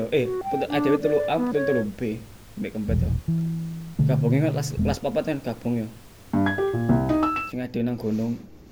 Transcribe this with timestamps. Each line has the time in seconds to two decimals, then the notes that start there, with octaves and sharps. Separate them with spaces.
0.20 F#4
0.43 G5
0.68 D4
1.01 D5
1.37 B3
1.54 C#5
2.88 E1 A#1 E2
3.28 E3
3.99 B2 D3 A3
4.77 E1 G#3 B3
6.33 G2
6.46 G#6
6.58 G4
6.73 A#2
6.89 C2
7.09 D#4
7.23 E6
7.36 E7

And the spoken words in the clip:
Eh, betul A dhewe telu A, betul telu B. Mbek kempet yo. Gabungnya kan kelas kelas papat kan gabung yo. Sing ade nang gunung